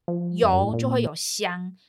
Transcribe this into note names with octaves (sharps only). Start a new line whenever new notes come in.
F3
F2
F#2
A2
A#2